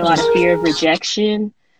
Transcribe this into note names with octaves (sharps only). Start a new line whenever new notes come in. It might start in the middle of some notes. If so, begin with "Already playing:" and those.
G#4 A#4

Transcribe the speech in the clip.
a lot of fear of rejection.